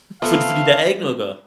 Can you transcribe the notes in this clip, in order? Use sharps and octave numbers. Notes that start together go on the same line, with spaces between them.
F3 A3 B3 F4 A4 F5 A#5 C#6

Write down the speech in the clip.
Fordi, fordi der er ikke noget at gøre.